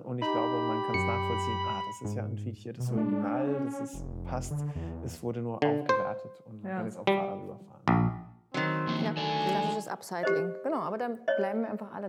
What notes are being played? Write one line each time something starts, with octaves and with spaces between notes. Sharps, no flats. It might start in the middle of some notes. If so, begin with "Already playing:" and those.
D#4 G4 B5
F#2 C#7
G#2
B2
D4
C#4
F1
D3
E2
D3
C5
G3
A#1
D#3 F#3 C4
F3 A#3
A3 A4 D5 G#5
G4 C5 D#5
C#5 D#5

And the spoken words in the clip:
und ich glaube, man kann es nachvollziehen. Ah, das ist ja irgendwie hier das Original, das ist, passt. Es wurde nur aufgewertet und man Ja. kann jetzt auf Fahrrad rüberfahren. Ja, klassisches Upcycling. Genau, aber dann bleiben wir einfach alle